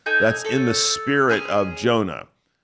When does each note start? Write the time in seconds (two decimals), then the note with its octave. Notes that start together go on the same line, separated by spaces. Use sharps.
0.06 D#4 A4 G#5 G6
0.45 A4 C#5
1.29 C#4 G#4 C6 F6